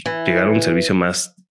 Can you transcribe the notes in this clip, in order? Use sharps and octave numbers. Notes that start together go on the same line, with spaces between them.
E3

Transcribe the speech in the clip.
llegar a un servicio más